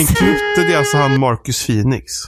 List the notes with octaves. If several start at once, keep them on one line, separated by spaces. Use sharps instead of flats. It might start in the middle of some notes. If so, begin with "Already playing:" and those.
A#4
G#4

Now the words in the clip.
En knutte det är alltså han Marcus Phoenix.